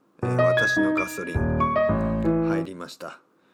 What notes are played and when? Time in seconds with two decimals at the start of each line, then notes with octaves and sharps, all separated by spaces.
0.23 B2
0.39 D#5
0.57 G#6
0.77 D#4
0.97 D7
1.35 D#1
1.60 C#6
1.76 D#5
1.89 A1
2.24 E3